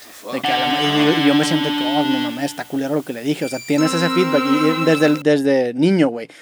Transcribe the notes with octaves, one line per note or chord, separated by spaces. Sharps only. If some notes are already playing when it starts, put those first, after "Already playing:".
D4 F#5
D7
C4 A#4 E6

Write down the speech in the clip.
De que a la ma- y, digo- y yo me siento que, oh, mi mamá está culero lo que le dije. O sea, tienes ese feedback. Y desde, desde niño, güey.